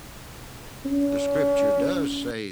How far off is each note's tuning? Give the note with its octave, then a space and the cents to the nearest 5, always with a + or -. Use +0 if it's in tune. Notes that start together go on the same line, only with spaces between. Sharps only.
C#4 +35